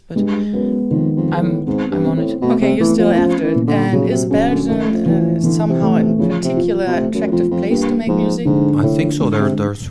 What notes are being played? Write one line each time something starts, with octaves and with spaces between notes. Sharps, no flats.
G2 G#3
F#2 B3
F2 D#3
F2
B3
G#2
A2
G#2 C4
G2
C4
A2
B2 A3
C3
E3 A3
F3
E3
F3 C#4
E3
A#2
D3
C#3 F#3
C3
C#3 C#4
D3
D#3 A3
F3
E3 F#3
F3
D3 E3
C3
A3
C3
C#3 F3
C3
F4
B2
C3 A3
F#2
F2 F4
F2
G2 A#3
G#2 F3
G#2 D3
A2 D3
G#3
C3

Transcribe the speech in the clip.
but I'm I'm on it Okay, you're still after it. And is Belgium uh, somehow a particular attractive place to make music? I think so. There, there's